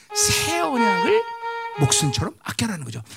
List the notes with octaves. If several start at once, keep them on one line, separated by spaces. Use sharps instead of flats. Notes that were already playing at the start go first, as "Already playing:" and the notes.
G#4
A#4
A#4
G#4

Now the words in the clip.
새 언약을 목숨처럼 아껴라는 거죠.